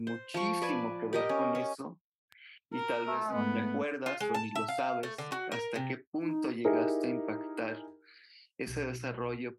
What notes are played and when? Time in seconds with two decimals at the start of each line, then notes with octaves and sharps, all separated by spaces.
0.07 C5
0.34 F3 C#6
0.62 B4 D5 G#5 A5
1.13 G4 A#4 D#5
1.29 C#4
1.55 C#4
2.74 A#4
3.32 G#2 A3 B3
4.06 F4
4.20 G#3
4.34 A5
4.55 E5
4.68 F5
5.03 A3
5.18 D3
5.32 F#4
5.52 A#4
5.76 C3
6.23 D#4
6.65 D#4 E4 G4 G#4 A#4
8.66 B1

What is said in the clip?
muchísimo que ver con eso y tal vez no te acuerdas o ni lo sabes hasta qué punto llegaste a impactar ese desarrollo,